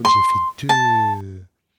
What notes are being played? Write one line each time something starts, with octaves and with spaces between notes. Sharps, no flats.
C6
A5